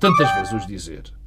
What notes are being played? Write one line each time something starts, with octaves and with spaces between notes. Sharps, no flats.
D#6
C#6
D6
D5
G5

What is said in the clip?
tantas vezes os dizer.